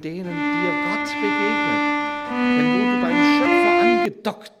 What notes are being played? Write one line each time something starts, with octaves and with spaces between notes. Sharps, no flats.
D4
D4
B3
D4
F4